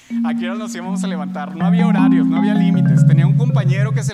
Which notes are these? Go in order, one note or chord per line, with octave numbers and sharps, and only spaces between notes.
A#3
F#3
F3
G#3
C4
G#3
F3
C#3
D#3
C#3
C3